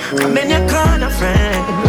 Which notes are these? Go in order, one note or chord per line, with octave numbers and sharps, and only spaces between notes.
C#3
F#3